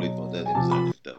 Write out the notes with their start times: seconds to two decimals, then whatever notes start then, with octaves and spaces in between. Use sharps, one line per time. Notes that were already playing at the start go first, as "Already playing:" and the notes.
Already playing: B2 F#3
0.46 G#5
0.55 C3 F3 A5
0.71 B5